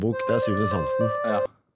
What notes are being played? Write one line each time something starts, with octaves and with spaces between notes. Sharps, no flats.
C5
D5
C5
D5
C5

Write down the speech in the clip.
bok. Det er Syvende sansen. Ja.